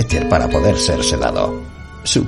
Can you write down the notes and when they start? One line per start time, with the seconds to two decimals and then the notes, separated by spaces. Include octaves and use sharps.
0.10 B3 G#4 A4 F5
0.50 B3 G#4 A#4 C5 B5